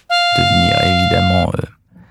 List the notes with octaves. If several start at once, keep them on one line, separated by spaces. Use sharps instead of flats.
F5